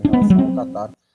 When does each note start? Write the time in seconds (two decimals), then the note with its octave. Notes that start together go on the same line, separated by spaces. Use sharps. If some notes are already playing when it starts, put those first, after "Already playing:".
0.05 D4
0.13 B3
0.22 G#3
0.30 F#3
0.39 C4